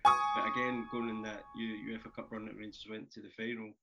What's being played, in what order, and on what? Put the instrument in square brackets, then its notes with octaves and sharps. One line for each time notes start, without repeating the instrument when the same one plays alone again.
[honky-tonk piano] G#5 C#6 D#6